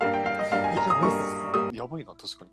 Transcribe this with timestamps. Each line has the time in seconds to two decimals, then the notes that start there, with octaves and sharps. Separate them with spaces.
0.01 G2 G3 A#3 F5
0.14 G5
0.26 F5
0.39 D#5
0.52 G2 G3 A#3 F5
0.64 G#5
0.77 A#5
0.90 D#6
1.02 G2 G3 A#3 C#6
1.54 G3 A#3 D#6